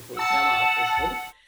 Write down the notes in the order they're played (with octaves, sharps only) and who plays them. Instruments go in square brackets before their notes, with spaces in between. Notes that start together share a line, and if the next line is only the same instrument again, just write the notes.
[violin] F#5 [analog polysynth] A5 E6